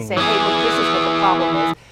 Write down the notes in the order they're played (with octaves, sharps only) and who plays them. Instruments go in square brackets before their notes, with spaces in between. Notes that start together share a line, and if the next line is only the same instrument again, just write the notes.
[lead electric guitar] E3 G#4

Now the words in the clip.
mm-hmm. say, hey, look, this is what the problem is.